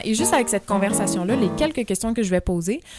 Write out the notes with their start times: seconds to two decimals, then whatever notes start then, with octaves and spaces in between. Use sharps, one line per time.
0.18 A#3 G4 D#5 A5
0.70 F#3 G#3
0.89 E3 G3 G#3 A#3 C#4
1.29 G2 D#3 E3 A3 B4 D5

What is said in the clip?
Et juste avec cette conversation-là, les quelques questions que je vais poser,